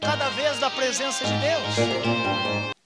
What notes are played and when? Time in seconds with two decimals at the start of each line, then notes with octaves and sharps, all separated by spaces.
0.02 G#2 C5
0.13 A#4
0.23 C5
0.33 A#4
0.42 G#4
0.53 A#4
0.63 G4
0.73 D#4
0.83 C#4
0.97 F4
1.11 G4
1.24 G#2 A#4
1.33 G4
1.43 D#4
1.54 C5
1.64 G#2 A#4
1.73 A#2 G#4
1.84 A#4
1.91 C3
2.04 A#2 C5
2.24 G2
2.45 G#2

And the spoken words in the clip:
cada vez da presença de Deus.